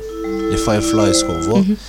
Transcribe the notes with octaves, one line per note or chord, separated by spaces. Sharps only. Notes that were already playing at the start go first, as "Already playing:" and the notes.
Already playing: A4
E4
G3
E4 A4
E4 D5
E4 D5
E4 D5
E4 C5
G3
E4